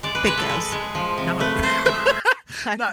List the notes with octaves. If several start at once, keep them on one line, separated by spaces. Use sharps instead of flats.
G#3 D5
B4
G#3 B4
A4
G#3
G#3
F3
C3
A3 B4
A3 C5
G#3 E5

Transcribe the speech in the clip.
Big girls. No. No,